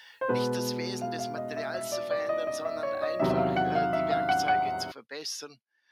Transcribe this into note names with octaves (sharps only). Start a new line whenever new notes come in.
C5
B2 G#3 B3 B4
F5
F5
D#5
E5
E5
D5
D5
D#5
D#5
E5
C#5
D#5
E2 C3 D#3 F#3 E5
E5
F5
F#5
F5
E5
F5
F#5
F#5